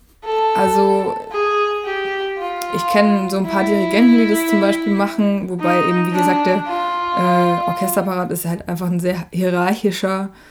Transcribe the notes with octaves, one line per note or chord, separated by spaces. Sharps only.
A4
G#4
G4
F4
E4
D#4
D4
F4